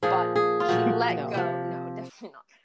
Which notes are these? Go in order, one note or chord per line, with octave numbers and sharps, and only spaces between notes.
A#2 F3 G#4
G#4
F4
A#2 F3 F#4
C3 F3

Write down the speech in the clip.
But she let no. go. No, definitely not.